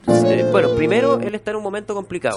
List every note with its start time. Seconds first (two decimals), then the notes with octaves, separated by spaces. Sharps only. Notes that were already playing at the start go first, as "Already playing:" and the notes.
0.08 A#2 F3 A3 D4 F4 D5
0.23 C#5
0.37 C5
0.52 B4
0.74 A#4
0.95 A#4